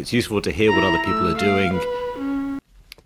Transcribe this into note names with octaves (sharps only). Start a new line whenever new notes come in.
E4 A#5
A3 E6
F5
B4
C#4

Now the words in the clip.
It's useful to hear what other people are doing,